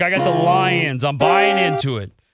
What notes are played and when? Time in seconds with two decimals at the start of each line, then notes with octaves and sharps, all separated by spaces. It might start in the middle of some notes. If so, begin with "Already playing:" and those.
0.17 C#3 F4
1.21 C#4 G4 F5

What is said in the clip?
I got the Lions. I'm buying into it.